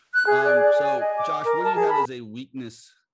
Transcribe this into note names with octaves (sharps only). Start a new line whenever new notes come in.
F#6
G#4
D5
D5
G#5
D#5
D6
A#4
A5
G#4
B5